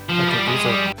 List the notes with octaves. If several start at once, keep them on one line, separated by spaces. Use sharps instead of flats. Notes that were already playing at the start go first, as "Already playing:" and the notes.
F3
G3
G#3
G3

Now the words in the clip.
要给读者，